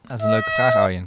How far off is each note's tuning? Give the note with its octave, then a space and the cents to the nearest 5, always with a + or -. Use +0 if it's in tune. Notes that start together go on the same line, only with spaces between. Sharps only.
E5 -45